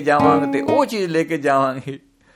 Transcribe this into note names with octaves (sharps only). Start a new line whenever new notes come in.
G2 D#3 C#4
D#4